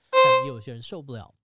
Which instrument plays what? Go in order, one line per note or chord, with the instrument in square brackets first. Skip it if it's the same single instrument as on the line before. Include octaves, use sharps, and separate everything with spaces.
[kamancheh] C5